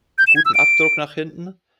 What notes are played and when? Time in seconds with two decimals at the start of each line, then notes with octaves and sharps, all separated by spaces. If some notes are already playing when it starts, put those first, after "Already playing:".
0.18 G6
0.27 E7
0.36 G#6
0.45 E6
0.54 D7